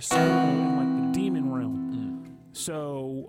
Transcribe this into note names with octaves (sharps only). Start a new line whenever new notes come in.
D#3 E3 C4 F#4 F#5